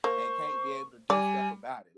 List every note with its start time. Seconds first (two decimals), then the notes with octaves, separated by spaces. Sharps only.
0.04 A#3 C5 C#6
1.10 G3 D5 G#5